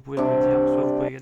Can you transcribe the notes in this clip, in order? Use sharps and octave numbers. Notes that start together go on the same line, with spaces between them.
C3 G3 D4